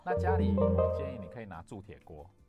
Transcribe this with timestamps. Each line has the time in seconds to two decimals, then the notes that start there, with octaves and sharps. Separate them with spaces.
0.10 A#4 D5
0.17 F2
0.28 A4
0.39 G3
0.58 C5
0.61 F2 A#4 D5
0.78 C5 D#5